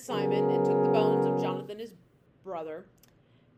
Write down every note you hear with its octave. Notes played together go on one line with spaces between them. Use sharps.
C#3 F#3 B3 G#4 A#4